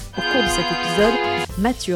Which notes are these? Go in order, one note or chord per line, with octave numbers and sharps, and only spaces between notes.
B3 F4 G#4 G6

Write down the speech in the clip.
Au cours de cet épisode, Mathieu